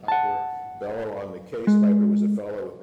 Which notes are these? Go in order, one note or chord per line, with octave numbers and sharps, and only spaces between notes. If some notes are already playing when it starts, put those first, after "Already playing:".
F#5 A5
G#3